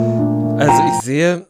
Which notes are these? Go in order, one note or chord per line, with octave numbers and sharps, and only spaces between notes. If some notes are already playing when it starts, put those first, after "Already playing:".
Already playing: A#2 A3
D4
A3
F3 G5 A#5